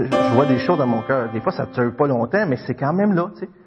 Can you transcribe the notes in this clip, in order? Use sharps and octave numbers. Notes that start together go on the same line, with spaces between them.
C4 D5